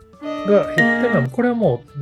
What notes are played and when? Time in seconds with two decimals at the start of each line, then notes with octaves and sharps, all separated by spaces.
0.21 D4 D#5
0.78 A#3 G#4 A#6